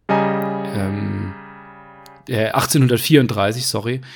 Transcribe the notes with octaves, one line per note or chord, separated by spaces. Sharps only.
C#3 G3 D#5 G#5 A#5